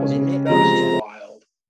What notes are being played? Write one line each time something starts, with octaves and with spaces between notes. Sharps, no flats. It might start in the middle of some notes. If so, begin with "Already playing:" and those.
Already playing: C#3 G#3 C#4 G4
C3 F3 G#3 C4 A#5